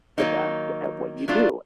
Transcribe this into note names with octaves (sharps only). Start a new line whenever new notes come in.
D#3 F#3 A#3 D#4
F#3 A3 D4 F4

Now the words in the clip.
the best at what you do.